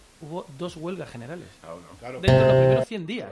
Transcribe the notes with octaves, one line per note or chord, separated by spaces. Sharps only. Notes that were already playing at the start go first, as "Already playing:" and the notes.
C3